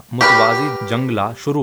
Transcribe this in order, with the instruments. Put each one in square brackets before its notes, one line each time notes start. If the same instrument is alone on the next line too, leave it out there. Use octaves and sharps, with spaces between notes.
[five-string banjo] G4 A#4 B4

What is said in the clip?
मुतवाजी जंगला शुरू